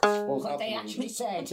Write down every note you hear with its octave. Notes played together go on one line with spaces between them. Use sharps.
G#3